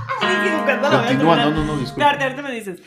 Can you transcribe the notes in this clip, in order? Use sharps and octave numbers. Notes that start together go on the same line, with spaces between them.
G#3 A#3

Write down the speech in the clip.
Continúa, no, no, no, disculpa. Ahorita me dices.